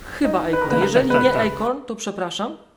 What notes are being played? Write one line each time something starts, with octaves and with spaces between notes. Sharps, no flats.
D#4 D#5
B4
A#4
C#3 B4
A#4
G#3 B4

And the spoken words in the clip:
Chyba Acorn. Tak, Jeżeli tak, tak, nie tak. Acorn, to przepraszam,